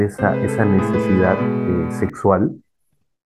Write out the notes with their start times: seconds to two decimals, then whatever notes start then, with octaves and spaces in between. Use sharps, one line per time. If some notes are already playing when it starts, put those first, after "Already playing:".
0.18 C3 G#3 C5
0.34 B4
0.48 A4
0.64 G#4
0.78 A2 G#3 G#4
0.93 B4
1.24 D5
1.39 B2 G#3